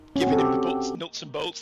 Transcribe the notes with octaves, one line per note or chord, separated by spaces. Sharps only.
C#4
F#4
C4
A4
G4